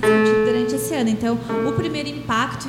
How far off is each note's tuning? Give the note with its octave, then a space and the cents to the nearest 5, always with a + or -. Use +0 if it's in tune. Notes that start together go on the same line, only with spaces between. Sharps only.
A3 -30
A3 +45